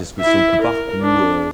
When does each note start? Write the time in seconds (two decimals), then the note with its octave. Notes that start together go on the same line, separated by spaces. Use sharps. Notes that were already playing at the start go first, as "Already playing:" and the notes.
0.20 E4 E5
0.62 A#4
1.02 D4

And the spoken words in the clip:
Est-ce que c'est au coup par coup